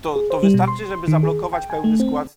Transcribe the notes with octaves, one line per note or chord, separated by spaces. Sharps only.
G#4
C5
G3
B2
C6
D#3
G#4
G5
G#5
A3
C4